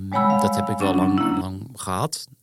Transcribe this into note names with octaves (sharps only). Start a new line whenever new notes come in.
G3 G#3 C#5 F#5 B5 E6
F5
D3 F#3 C#4 D4
A#3 E4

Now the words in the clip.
dat heb ik wel lang, lang gehad.